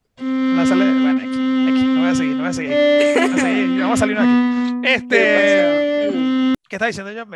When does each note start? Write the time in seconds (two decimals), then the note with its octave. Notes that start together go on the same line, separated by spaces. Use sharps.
0.23 C4
1.21 C4
2.69 D4
3.18 C4
4.17 B3
5.16 D4
6.13 C4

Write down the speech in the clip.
La sale, bueno, aquí, aquí, no voy a seguir, no voy a seguir. Vamos a, seguir, vamos a salirnos aquí. Este, ¿Qué, mm. ¿Qué está diciendo yo?